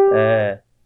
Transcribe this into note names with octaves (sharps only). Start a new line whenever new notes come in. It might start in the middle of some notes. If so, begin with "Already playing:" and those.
Already playing: G4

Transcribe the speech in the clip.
É,